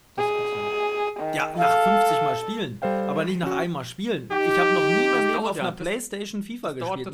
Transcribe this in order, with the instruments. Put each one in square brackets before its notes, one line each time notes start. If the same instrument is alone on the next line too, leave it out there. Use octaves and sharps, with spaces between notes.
[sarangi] G#4
D#3
[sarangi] A4 [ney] F5
[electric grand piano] G3 A4 C5 F5 G5
C#4 F#4
[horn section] D#4 G4